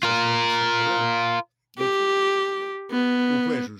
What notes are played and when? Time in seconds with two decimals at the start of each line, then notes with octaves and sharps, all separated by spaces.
0.03 F4 A#4
1.79 G4
2.91 B3